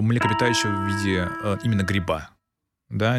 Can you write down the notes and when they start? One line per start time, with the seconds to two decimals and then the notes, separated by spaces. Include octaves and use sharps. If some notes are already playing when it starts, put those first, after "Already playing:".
0.21 E4 A#5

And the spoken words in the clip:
млекопитающего в виде э, именно гриба. Да,